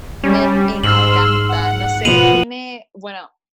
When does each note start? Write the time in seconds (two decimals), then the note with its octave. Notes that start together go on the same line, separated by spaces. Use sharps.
0.24 G3 C#4
0.84 G#2 C6 E6 F6 F#7
1.49 F#5
2.05 B2 F3 D#7 F7 F#7